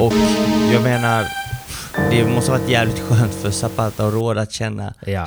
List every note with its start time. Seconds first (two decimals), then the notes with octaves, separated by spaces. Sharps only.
0.10 G#3 A3 D#4
0.93 G5
1.94 F#1 D3 D5 A6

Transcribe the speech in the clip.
Och jag menar, det måste ha varit jävligt skönt för Zapata och Råd att känna, Ja.